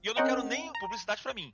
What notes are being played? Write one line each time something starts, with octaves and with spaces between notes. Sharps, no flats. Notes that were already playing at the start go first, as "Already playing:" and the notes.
C4 C#4 A#4 D#5 F#5 G5
A#5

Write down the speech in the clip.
E eu não quero nem publicidade para mim.